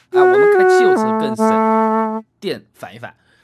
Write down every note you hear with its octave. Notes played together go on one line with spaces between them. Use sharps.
F#4
G#4
F#4
A3
A3